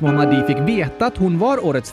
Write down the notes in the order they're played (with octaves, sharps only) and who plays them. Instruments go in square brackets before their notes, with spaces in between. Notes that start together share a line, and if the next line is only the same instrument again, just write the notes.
[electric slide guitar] D4 G#4 F#5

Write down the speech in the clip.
Mohammadi fick veta att hon var årets